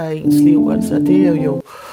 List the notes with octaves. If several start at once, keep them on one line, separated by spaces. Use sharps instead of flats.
D3
D4
A3
F2
D3
D4
E3
C4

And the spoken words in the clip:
af ens liv. Altså, det er jo